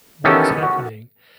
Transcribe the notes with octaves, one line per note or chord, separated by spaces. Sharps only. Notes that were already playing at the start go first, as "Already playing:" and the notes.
D#3 E3 B3 C#4 G4 A4
F#4